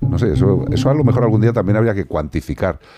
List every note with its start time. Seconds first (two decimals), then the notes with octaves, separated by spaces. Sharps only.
0.02 A2 C#3 C#4
0.35 A2 C3 C4
0.57 C#4
0.68 A2 D3 D4
0.77 C4
0.85 C#3 C#4
1.01 A2 C3 C4
1.34 A#2
1.68 A#2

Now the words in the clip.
No sé, eso, eso a lo mejor algún día también habría que cuantificar